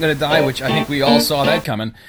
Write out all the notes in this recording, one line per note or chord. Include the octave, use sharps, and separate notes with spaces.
G3 C4 D#4 A#4 D5
A3 D#4 G4
A#3 D4 A4
A3 C4 D#4